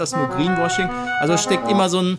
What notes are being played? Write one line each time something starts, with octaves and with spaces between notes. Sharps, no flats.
C4
F#3
F#4
F#5
B3
F#5
G#3
C4
A#2